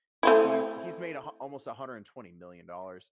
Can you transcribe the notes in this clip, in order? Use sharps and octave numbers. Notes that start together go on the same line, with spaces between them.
A3 C4 E4